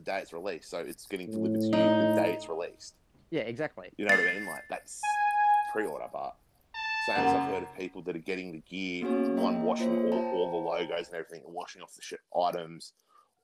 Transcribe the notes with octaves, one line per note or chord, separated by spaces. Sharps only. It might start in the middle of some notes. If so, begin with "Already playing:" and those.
A2
D#4
A6 C7
G#5
A5
F#2 C#3 A#3 F#5
A#3 B3 C#4 F#4 G#4 C#5
A#3 D#5 E5 G5 A#5
A#3 F4 C5 C#5 E5
C5 G5 A5 A#5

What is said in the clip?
day it's released, so it's getting delivered to you the day it's released. Yeah, exactly. You know what I mean? Like that's pre-order, but same as I've heard of people that are getting the gear, one washing all, all the logos and everything, and washing off the shit items.